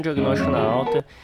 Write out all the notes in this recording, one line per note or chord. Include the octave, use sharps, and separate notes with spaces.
G2 C#3 G#3
F2 C#5 E5
D#3 F3 B3 F#4 G#4 A4
B3
A#4 A5